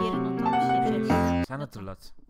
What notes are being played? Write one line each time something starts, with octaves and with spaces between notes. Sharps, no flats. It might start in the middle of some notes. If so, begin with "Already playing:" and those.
Already playing: F#3 C#6
C3
A#3
A5
F#5
C3
F#5
A3
F2